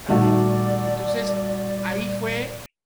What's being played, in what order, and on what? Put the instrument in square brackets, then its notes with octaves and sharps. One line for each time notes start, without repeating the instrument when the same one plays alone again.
[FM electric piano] A#2 G3 [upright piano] D#3 A3 F#4 [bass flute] D5